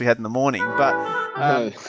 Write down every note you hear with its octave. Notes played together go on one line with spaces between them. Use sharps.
A2 E3 G3 C#4 B4
B4
B4
A4
B4
A4
G4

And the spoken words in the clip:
we had in the morning. But, um,